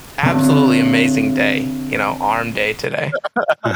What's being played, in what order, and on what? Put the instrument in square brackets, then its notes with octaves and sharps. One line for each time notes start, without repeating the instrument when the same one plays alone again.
[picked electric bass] D3 C4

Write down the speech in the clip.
absolutely amazing day. You know, arm day today.